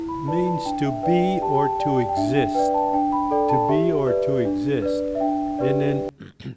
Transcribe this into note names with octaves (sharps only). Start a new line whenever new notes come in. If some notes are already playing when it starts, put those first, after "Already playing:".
Already playing: E4
B5
B4 D5 A5
A5
D4 G5
E5
B4 D5 G5
G5
G4 A5
G5
A5
D5 G5
G5
D4 E5
G5
B4 D5 G5
A5
D4 G5
B5
A4 D5 G5
A5
G4 E5
B4 D5
D4
B4 D5
E5
D4 G5
G4 B4 D5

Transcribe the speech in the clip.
means to be or to exist. To be or to exist. And then